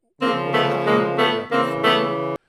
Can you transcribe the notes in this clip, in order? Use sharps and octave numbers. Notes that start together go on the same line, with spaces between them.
C#3 F3 A#3 C4
A3 B3
G#3 A#3
A3 B3
C#3 E3 A#3 C4
A3 B3